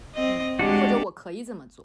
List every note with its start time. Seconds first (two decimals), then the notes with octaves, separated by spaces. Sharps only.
0.15 C4 D#5
0.59 G#3 D4 F#4 G4